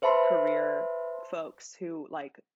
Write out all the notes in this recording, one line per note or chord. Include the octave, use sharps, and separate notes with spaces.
B4 C5 E5 A5 B5 C6